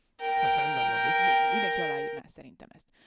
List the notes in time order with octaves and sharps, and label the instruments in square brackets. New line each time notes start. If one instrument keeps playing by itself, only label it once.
[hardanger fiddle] A#4 G5